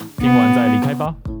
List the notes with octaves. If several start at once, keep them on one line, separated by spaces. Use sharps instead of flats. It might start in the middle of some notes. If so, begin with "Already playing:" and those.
B3